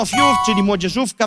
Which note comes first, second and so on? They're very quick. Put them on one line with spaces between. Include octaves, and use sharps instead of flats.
F#5 C#6 B5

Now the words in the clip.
Youth, czyli młodzieżówka.